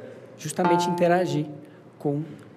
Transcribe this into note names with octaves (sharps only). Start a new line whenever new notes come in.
F3